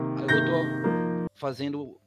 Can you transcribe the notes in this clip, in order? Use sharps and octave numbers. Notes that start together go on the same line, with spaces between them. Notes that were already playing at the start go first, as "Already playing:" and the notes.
Already playing: C3 D#3 A#3
C3 D#3 A#3 G6 A#6
F3 A#3 D#4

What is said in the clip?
Eu tô fazendo.